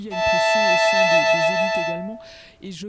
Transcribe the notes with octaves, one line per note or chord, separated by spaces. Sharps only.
E5 A5